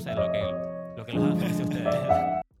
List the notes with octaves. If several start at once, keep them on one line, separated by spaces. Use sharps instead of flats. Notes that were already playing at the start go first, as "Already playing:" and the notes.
Already playing: C3 F3 A3
E5
C#5 D#5
C#5 D#5
G2 D3 F3 G#3
D5 E5
E5 F#5